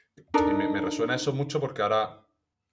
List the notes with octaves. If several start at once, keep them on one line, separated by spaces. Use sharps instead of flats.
D4 D#4 A4 A#4